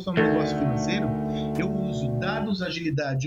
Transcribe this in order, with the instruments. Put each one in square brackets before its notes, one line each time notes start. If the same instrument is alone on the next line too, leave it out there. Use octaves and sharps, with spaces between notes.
[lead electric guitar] D2 [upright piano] D#3 A3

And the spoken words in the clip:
só no negócio financeiro, eu uso dados, agilidade